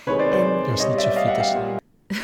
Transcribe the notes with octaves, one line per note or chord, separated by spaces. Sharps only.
C3 D#3 G#3 B4 C#5
C5 D5
C5 D5
B2 G3 C#5 D#5
D5 E5
D#5 F5
E5 F#5
F5 G5
A#2 G3